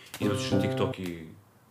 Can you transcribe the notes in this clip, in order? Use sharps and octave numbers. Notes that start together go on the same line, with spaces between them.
G#2 C3
G2 C3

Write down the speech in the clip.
izbaciš na TikTok i